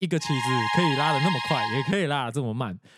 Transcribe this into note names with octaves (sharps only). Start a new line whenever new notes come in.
G#5 A#5 C6